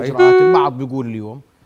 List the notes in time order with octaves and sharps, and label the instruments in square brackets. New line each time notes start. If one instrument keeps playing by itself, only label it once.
[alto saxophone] F#4